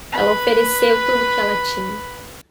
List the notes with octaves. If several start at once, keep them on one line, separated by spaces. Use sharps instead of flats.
B4 B5